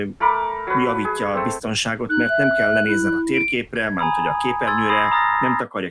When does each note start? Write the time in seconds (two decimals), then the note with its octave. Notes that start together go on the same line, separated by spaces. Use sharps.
0.20 A3 A#4 B5 D6
0.67 F#3 B4
1.05 G#4
1.34 A3 C4
2.10 D#4 F#6
2.29 E5
2.87 E4
3.34 D7
3.76 G#6
3.99 G#5 A#5 B5 D#6
4.35 D#6
4.67 C6 E6 G#6 A6
4.90 B5 D#6 A#6 C7
5.12 A#5 D#6 F6 A6 A#6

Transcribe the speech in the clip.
javítja a biztonságot, mert nem kell lenézned a térképre, mármint hogy a képernyőre, nem takarja